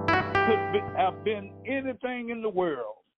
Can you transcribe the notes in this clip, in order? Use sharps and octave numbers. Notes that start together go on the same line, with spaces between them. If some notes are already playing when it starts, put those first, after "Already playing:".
Already playing: G2 E3 A3
E4
F#4
G4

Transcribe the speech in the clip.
could be, have been anything in the world